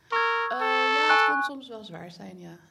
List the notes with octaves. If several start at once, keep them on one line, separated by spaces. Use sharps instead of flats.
A#4 C#6 E6 G#6
A4
G#5 C#6 F#6